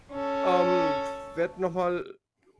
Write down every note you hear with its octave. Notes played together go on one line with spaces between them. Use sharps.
C#4 A4